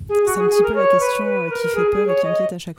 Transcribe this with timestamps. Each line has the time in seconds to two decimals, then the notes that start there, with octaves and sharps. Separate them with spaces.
0.09 G#4
0.26 F#4
0.38 G#4
0.50 G#4
0.63 A#4
0.75 C#5
1.00 B4
1.25 B4
1.50 A#4
1.75 G#4
1.91 G#4
2.07 C#5
2.24 D#5